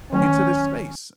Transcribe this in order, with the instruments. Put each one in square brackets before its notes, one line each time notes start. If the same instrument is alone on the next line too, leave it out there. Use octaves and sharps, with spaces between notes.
[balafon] D#3 F#3 A3 [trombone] C#4